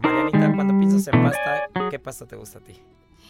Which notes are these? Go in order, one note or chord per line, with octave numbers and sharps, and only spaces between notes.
D4 D#4 A#4 C5
D#3 G3 G#3
G3
B2 D3 E3 A3
C#5 D5 G#5
F#3 G#4